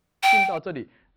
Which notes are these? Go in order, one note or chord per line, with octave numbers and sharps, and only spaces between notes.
G5